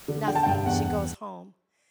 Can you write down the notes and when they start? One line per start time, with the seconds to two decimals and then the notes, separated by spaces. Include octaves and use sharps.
0.08 D3
0.28 D3 G5
0.36 A5
0.43 G2 G5
0.66 E2 F#5
0.85 E2